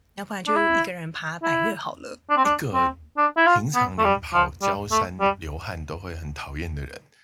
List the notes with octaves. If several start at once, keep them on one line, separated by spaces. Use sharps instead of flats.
D4
E4
E4
D4
C4
D4
C4
D4
E4
F4
B3
A3
G3
F3
G3
A3
G3